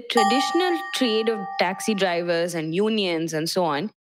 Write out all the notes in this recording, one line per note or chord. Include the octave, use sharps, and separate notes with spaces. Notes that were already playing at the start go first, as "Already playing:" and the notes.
G5 G#5 D6 A#6